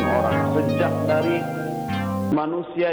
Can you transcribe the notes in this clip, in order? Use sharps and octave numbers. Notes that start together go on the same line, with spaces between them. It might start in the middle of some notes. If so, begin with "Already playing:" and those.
Already playing: F2 D#3 G3 C#5 D#5 G5 G#5
G#2 D#3 A#3 C#4
D#5
C3 D#3 A#3 F5
G5
F5
G2 G3 C4